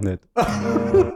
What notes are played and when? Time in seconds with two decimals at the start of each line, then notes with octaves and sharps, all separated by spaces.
0.48 G2 C3 G#3
0.61 G3 A#3
0.93 D#2 G#2